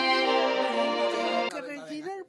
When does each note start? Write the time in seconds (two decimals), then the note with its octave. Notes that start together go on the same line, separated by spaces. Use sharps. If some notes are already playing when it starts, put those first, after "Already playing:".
Already playing: C4 G4 G5 C6
0.26 A#4 D5
0.72 A#3 F4 A#4 D5
1.18 C5 F5